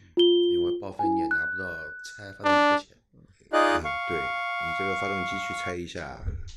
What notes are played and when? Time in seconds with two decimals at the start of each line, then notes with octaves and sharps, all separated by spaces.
0.17 F4 G7
0.99 E4 G#5
1.31 F#6
2.44 D4
3.53 D#4 F4 G#4 D5 D#5 F#6
3.85 F5 C#6